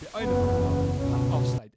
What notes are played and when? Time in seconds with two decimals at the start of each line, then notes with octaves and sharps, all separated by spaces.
0.21 F#1 E2 C#3 B3
0.98 C#2 B2 C#4